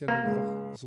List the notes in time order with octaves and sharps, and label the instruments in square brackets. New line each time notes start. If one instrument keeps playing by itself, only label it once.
[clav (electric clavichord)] A#3
[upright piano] C#2 C#3 G#3